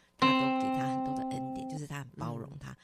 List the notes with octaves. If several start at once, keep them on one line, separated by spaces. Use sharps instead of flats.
C4